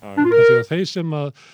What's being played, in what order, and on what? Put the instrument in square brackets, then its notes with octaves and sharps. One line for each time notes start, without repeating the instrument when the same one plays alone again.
[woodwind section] D4
F4
A#4